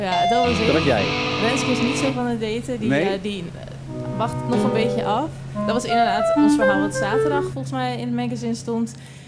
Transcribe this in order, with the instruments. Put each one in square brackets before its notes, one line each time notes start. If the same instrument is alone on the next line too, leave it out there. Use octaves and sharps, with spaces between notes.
[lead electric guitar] F5
F2 E3
D3 B3
[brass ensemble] B2 D#4
[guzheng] G3 B3 [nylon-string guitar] G#3
[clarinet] G#3
F5
F5
E5
D4
C5
D4
C5
A4
F#4